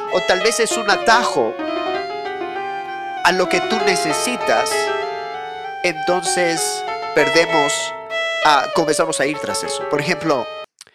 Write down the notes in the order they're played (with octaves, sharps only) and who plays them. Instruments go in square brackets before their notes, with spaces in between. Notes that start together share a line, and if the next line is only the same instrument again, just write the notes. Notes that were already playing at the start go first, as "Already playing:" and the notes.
Already playing: [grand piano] G#4 A4
[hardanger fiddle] E5
D#5
[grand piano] F4 [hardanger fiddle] D#5
[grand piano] F4
[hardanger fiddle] D5
[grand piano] F#4
[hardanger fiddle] C#5
[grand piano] D#4
[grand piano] E4 [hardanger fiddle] D#5
[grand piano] F4
F#4
[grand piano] G4 [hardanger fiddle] F5
[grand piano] G#4
[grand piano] G4 [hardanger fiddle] F#5
[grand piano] F4
[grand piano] G4 [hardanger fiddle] G5
[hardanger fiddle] G5
F#5
[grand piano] E4
[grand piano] F4 [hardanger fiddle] F#5
[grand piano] F#4
G4
[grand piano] G#4 [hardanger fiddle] F5
[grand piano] A4 [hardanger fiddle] D#5
[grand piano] A4 [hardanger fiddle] D#5
[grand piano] A4
[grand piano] G#4 [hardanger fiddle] E5
[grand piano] G4
[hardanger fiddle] F5
F#5
G5
G5
[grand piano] F#4 [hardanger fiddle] G5
[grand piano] G#4 [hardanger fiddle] F#5
[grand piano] A4 [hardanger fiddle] F5
[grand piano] A4
[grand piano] A#4 [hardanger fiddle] E5
[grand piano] A4
[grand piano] A4 [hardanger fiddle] E5
[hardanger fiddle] E5
D#5
D5
C#5
[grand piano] A4 [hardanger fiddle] C#5
[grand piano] A4
[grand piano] G#4 [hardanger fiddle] C#5
[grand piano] G4
[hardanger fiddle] D5
D#5